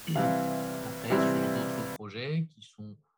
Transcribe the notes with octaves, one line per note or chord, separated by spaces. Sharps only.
C3 E3 G3 C4 E4 F5
C3 E3 G3 C4 E4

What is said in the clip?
après, sur d'autres projets qui sont